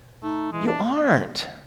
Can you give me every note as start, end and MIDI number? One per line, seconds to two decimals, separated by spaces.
0.23 0.48 57
0.23 0.50 63
0.52 0.75 52
0.52 0.66 56
0.67 0.79 62